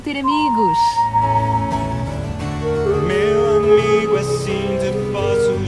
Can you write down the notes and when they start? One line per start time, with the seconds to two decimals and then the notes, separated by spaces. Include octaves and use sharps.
0.24 C6
0.30 A#5
2.62 A#4
2.86 G4
2.91 G#4
4.64 C5
4.92 G#4
5.21 A#4